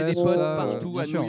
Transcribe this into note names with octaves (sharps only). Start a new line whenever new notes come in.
F3
G#2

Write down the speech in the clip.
potes ça, euh, partout à sûr, New ouais.